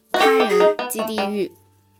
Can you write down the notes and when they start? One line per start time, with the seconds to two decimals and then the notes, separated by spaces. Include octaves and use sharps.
0.14 F#4
0.20 G4 A4
0.40 G4
0.49 G#4
0.60 D#4
0.79 B3
0.99 A3
1.18 G3